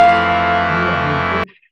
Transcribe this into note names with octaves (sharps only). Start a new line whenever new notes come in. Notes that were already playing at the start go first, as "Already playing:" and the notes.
Already playing: F2 E3 A3 E4 F5